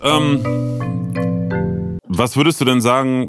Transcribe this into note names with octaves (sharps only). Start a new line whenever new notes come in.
B2 B3 D4 C5 E5
B2 B3 D4 B4 D5
A2 F3 C4
A2 F3 C4 B4 D5
F2 D3 F3 A3 G4 B4